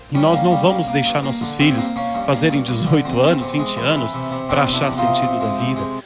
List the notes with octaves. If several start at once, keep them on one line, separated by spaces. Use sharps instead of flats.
G3 C#4
A#3
G3
A#3
A#3
G2
A#3
D3
G2 C4
A#3
A#3 C#4
G2
A#3
G2
G2
D3
E2 C4
E2
C3
G#3
E3
E3
C3
C3
E2 C4 D4
C3
D4 E4
E2
D#4 F4
C3
C3
G#3
C3
G#3